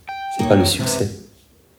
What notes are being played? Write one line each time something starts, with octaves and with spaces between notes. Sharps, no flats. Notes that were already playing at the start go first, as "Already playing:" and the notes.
G5
A#3 D#4 C#5
G#2 C3 B3